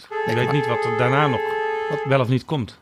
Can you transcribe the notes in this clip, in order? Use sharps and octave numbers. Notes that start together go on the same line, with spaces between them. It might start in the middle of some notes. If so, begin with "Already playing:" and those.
G#4 A4